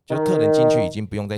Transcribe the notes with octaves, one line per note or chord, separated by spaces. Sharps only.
D#3